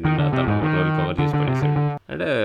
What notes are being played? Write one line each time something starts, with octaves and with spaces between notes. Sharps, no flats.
D#3
D3
C3
G#2
D#3
D3
D3
C3
D3
D3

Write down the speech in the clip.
నిన్న తను రోల్ కవర్ చేసి పడేసాడు. అంటే